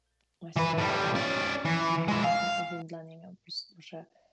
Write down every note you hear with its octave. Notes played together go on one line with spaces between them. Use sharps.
E3 B4
A2 G3
C#4 D5
E3
G#3 E4
F5